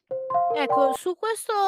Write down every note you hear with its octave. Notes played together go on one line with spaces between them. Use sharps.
C5
F5 C6
A#4
D5 G5 C6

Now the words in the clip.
Ecco, su questo